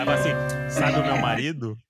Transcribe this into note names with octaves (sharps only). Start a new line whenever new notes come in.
C#2 B2 C5 D5
C#2 C3 D#3 C#5 D#5
D#5 F5
F5 G5